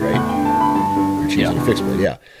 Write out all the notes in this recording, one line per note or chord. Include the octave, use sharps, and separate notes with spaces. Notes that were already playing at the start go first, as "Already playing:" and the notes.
Already playing: A2
E2 F#5
G5
D3
A5
D3
B5
G2 A5
G2
G2
B2
E2
G3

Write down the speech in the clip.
right? You're choosing Yeah. a fixed blade, yeah.